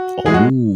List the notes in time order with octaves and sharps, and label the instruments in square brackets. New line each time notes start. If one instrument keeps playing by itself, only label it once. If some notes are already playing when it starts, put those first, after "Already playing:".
Already playing: [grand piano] F#4
A2 G#3 G#4
F#4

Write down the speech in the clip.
哦，